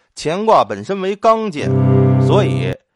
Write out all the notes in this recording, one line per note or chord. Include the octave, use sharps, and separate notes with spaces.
G2 C3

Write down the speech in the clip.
乾卦本身为刚健，所以